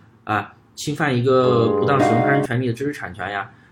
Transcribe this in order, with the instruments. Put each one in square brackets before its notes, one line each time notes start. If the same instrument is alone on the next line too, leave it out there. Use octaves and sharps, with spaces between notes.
[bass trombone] G2 [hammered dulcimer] G#3
[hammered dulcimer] G#3 D4 F#4 [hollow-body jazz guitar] D#4 [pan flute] F5